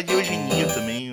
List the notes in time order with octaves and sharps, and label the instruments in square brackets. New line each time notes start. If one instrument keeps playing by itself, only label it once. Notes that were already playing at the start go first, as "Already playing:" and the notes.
[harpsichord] A3 B3 C4 D4 G4
G#2 A5
D#2 E3 G3 B3 D#5 A#5
D5 G5 G#5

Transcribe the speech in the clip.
de eugenia também,